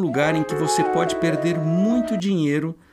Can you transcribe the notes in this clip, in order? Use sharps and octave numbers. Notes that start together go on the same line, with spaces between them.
E5
F#5
G#4 C5 G#5
F#4 A4
G#5
D#4 F#4
F#5
E4 E5
C#5
D#5
D#5
E5
D#4